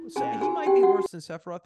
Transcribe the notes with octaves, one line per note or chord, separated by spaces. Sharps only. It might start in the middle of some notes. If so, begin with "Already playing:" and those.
Already playing: E4
C#4 G#4 G#5
F#4 G#4 G#5
C#4 G4 G5
F#4 F#5